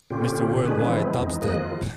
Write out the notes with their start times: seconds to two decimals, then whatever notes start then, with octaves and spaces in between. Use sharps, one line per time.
0.10 A#2 D3 C4 C#4 F4 G4
0.65 D3 G#3 C#4 D4 G#4 B4
0.85 E3 F3 G#3 B3 C4 E4
1.18 F2 G#3 D#4
1.42 D#3 F3 A#3 G#4 D#5 F#6
1.60 F4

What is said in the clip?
Mr. Worldwide Dubstep,